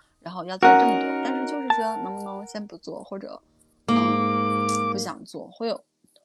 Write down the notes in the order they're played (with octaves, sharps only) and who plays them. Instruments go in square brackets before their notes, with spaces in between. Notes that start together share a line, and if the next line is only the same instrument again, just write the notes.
[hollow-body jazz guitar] C#4 D#4 F#4 [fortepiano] A#4 F#5
[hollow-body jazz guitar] A5
[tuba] G#2 [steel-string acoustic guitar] A#3 [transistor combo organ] D6